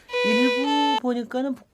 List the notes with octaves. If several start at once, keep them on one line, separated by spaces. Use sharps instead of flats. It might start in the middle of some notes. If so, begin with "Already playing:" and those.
B4
A4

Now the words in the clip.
일부 보니까는